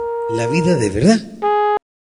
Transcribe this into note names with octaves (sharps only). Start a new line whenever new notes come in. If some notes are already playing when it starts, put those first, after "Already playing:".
Already playing: A#4
G#4